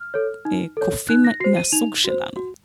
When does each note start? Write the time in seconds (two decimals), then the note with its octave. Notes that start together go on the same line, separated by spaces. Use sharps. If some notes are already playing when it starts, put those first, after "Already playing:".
Already playing: F6
0.14 A4 C#5
0.45 D#4
0.77 A4 C#5
1.09 D#4 F#6
1.24 A#6
1.40 F#4 C5 C7
1.57 D#7
1.72 D#4 F7
2.04 F#4 C5
2.36 F#4